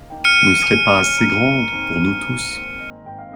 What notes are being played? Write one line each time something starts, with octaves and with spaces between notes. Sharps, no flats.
F6 C#7 D#7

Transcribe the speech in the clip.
ne serait pas assez grande pour nous tous.